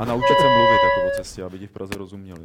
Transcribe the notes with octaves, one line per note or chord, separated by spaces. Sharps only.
C#5 B5